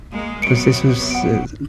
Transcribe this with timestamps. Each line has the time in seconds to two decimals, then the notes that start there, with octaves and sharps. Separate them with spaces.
0.12 G#3 A#3
0.42 C3 F#3 B3 C#7 D7
1.10 F#5 D7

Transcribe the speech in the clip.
pues eso es, eh,